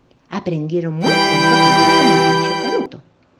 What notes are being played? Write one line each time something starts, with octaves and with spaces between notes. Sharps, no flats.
E3 G3 G5 B5 G6